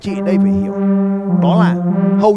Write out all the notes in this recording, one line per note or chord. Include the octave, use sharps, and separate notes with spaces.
G3
G3
F3
G3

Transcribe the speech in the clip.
chị đây phải hiểu. Đó là hầu